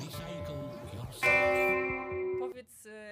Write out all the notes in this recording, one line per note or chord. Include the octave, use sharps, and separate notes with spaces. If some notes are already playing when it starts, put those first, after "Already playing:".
D3
C4 F#4 B4 D5